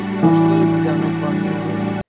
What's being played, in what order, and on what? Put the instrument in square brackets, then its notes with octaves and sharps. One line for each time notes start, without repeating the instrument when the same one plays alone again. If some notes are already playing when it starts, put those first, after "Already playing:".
Already playing: [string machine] A2 G3 D4 F#4
[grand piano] E3